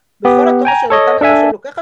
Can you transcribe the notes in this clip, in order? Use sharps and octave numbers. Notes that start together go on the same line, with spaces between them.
B3 G4
G5 G#5 A#5
A4 C#5 D#5
D4 A4 E5 G#5